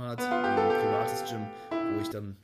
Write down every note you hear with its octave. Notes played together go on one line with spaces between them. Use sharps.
B3
F4
G4
A4
G4
E4